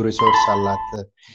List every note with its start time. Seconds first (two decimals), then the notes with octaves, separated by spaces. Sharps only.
0.19 C6
0.27 B5
0.34 A5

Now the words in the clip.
resource አላት